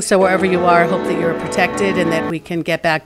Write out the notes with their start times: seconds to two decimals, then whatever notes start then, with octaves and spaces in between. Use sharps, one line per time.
0.21 E2 B3 E4
0.38 E2 B3
0.54 E2 A3
0.71 F#3 B3
0.88 F#3 A3 D4
1.05 F#3 B3 E4
1.22 B1 B3
1.40 B1 A3
1.56 B1 B3
1.73 B1 A3 D4
1.90 A2 B3
2.07 A3 D4